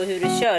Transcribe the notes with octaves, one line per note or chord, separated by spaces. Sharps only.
C#3 F3 A3 C4 F#4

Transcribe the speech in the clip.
och hur du kör.